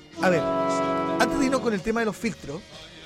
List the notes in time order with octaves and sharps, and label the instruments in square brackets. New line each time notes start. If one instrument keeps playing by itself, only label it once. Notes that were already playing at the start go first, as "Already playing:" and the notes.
[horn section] F#2 C#3 E3 E4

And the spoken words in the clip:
a ver, antes de irnos con el tema de los filtros,